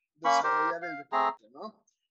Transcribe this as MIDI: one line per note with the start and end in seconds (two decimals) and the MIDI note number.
0.25 0.40 58
0.25 0.40 61
0.25 0.40 83
0.25 0.40 85
0.44 0.70 67
0.44 0.70 70
0.44 0.70 72
0.82 1.00 77
1.12 1.29 57
1.12 1.29 60
1.12 1.29 68
1.12 1.29 82